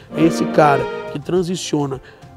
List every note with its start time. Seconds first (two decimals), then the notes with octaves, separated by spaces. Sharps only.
0.13 F3 F#3 A3 A#3 D#4 D5
0.60 G#4 A#4 D#5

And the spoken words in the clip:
é esse cara que transiciona